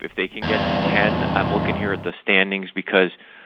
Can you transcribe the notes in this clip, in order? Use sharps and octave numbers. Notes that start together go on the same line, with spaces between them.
E2 G2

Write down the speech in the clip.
If they can get to ten, I'm looking here at the standings because